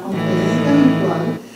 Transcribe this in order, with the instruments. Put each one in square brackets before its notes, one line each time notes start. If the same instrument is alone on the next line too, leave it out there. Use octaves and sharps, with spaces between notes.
[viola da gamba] A2 D#3 E3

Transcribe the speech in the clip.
conferencia virtual,